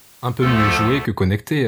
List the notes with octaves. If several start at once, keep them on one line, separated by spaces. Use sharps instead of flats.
D2 D3 F3 A3 F4 A4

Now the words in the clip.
un peu mieux joué que connecté.